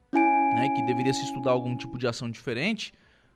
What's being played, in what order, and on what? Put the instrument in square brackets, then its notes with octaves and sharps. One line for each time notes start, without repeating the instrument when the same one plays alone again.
[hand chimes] C#4 E4 G#5 D7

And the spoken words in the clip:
né, que deveria se estudar algum tipo de ação diferente,